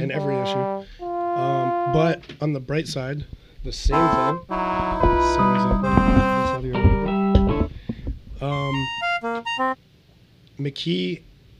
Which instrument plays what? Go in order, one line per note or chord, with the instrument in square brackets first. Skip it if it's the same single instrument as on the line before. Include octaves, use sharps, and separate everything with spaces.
[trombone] G3
F4
[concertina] C4 E4 A4 [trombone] C5
[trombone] F#3 [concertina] D#4 E4
[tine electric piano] B1 F4 [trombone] B4
[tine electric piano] G3 D#6
[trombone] C4 [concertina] C5
[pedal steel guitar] G3 A#4
G3 E5
D3 A3 E4 C#5
[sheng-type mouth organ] C6
A#5
F5
A#3
A#5
C4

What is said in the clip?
in every issue. Um, but on the bright side, the same thing, same exact. Let me move this out of your way, bro. Um, McKee